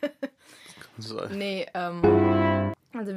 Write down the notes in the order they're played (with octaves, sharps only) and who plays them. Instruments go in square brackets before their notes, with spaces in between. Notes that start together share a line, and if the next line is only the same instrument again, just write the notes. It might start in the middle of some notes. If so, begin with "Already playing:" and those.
[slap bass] G2 [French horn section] C4 E4 [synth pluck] F4 G#4 F#5